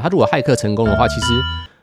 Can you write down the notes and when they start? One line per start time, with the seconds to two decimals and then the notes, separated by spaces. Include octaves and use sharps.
0.20 D5
0.86 D2 E5 F6
1.22 E2 B5 F6 A6 F#7